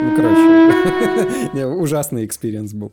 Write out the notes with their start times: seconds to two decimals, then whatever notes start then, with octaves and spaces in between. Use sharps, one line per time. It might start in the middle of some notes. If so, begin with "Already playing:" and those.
Already playing: D#4
0.24 E4
0.70 F#4